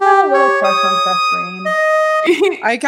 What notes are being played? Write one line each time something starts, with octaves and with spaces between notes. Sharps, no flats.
G4
C#5
D#6
D#5